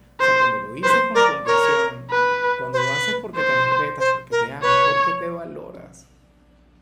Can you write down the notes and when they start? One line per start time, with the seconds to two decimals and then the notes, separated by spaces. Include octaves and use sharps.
0.20 C5
0.83 B4 C5
1.15 A#4 D5
1.47 A#4 C#5
2.10 B4
2.73 C5
2.78 B4
3.36 C5
4.00 C5
4.31 A#4
4.63 B4 C#5